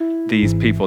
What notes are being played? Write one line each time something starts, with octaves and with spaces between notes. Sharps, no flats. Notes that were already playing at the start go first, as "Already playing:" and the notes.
Already playing: E4
G#1 G#2 E3